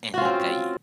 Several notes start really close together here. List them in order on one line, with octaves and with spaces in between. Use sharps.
F#4 F4 C#4 C4